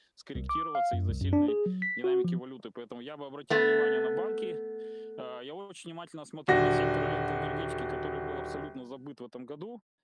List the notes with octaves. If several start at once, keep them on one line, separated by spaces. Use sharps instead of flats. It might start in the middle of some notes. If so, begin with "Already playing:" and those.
C2
D6
F5
F#2
C2
F#2
D4
G#4
F#3
B6
F#4
F3
A3 B3
D#1 D3 F#4 A#6